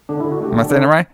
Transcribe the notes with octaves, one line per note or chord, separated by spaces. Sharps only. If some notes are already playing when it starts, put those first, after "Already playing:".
D3 D4
E4
D3
F#4
A3 G4
D3 A4
D3 D4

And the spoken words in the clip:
Am I saying it right?